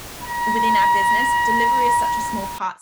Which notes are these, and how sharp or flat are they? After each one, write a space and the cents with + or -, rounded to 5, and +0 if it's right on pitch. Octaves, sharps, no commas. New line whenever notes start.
A#5 +40